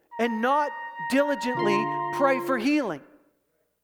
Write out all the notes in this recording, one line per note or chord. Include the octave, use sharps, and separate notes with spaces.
A#5
D3 F4 C6